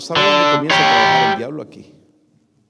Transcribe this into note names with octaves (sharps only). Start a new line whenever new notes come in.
D3
G4 C#5